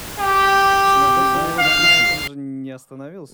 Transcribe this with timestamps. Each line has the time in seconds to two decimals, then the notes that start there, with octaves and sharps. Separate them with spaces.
0.19 G4
1.59 F5